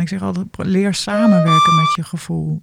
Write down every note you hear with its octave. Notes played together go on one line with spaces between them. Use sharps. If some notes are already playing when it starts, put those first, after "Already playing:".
D#5
D6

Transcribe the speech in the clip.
Ik zeg altijd, leer samenwerken met je gevoel.